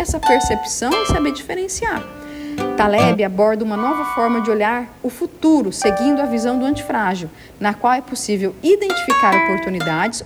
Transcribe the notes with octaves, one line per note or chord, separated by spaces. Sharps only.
F#5 A5
C5 D5 E5 C6
D4
B3 G4
F3 E4 D5
F#5 B5 C#6 D6
D5 G5
F5
C#5
E4
F5